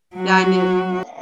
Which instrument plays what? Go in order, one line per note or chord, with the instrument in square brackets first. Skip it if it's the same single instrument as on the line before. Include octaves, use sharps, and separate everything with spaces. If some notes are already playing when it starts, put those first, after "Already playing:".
[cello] F#3 F#4